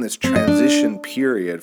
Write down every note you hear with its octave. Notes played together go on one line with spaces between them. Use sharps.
C4
D#5
D4